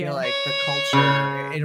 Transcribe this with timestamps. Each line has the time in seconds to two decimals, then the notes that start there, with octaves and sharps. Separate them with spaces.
0.24 C#5
0.93 C#3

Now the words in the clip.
yeah. like the culture in